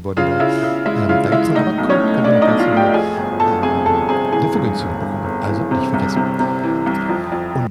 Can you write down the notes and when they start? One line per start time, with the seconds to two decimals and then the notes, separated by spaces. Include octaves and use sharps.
0.17 C#3 F4 F5
0.39 C#3 E4 E5
0.63 C#3
0.86 G#3 E4 E5
1.09 C#3 F4 F5
1.32 G#3 E4 E5
1.55 A2 D#4 D#5
1.78 B1
1.90 C#4 C#5
2.01 A3
2.24 A3 D4 D5
2.41 D#4 D#5
2.47 B1
2.59 F4 F5
2.71 A3
2.76 G4 G5
2.94 F2 G#4 G#5
3.17 G1
3.40 G1 A4 A5
3.62 C3 G#4 G#5
3.86 G1 A4 A5
4.09 C3 G#4 G#5
4.32 E3 G#4 G#5
4.56 G2
4.79 G1
5.01 G2
5.24 G1
5.48 E3
5.71 C3
5.94 C2
6.16 C3
6.39 C3
6.63 E3
6.86 C2
7.09 F2
7.32 F2